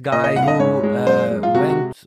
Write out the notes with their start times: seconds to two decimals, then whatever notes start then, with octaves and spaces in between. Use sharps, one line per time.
0.12 A#2 D#5
0.24 D#5
0.36 C2 F#5
0.43 F5
0.48 D#5
0.60 G#2 C#5
0.83 G#3
1.07 F#2 C5
1.31 G#3
1.43 F4
1.54 C3 F#4
1.70 F#4